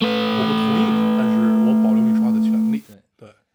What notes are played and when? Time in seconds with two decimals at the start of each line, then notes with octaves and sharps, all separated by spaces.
0.02 A3 B4